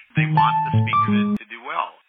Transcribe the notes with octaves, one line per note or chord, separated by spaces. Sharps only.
D#3
A5
A2
D6
G#3